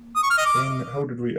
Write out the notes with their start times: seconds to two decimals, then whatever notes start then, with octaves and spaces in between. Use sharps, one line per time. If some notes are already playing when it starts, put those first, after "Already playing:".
0.16 D#6
0.23 C#6
0.31 F6
0.38 D#5
0.45 D6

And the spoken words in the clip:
then how did we?